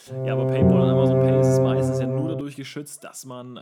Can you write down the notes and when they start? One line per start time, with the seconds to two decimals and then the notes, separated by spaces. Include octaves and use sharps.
0.12 C3
0.62 F#2